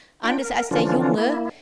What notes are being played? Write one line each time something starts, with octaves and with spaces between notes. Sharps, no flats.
D4 F4 G5
A#4
D3 E3 F3 C#4 D4 F4
A#3 E4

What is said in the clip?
anders als der Junge